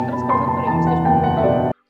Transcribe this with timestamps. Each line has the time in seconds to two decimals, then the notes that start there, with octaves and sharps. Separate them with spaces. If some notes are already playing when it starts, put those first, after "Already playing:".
Already playing: F#1 B2 G5 A5
0.10 B5
0.29 F#1 C6
0.48 A5
0.67 E2 A5
0.87 F#5
1.05 F#1 G5
1.24 F#5
1.37 E5
1.43 B2 D5